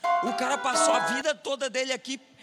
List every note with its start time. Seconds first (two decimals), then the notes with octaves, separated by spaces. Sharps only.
0.04 F5 F#5 C6 C#6
0.27 G4 F5
0.52 B4
0.73 D#4 E5 F#5 C#6
0.89 B4 G#5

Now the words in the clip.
O cara passou a vida toda dele aqui